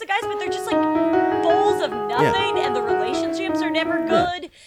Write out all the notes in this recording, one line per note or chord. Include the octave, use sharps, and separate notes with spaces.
G#4
F#4
D#4
E4
F#4
G#4
G#4
F#4
G#4
A#4
G#4
F#4
G#4
F#4
E4
D#4
E4
F#4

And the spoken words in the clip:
of guys, but they're just like bowls of nothing and the relationships are never good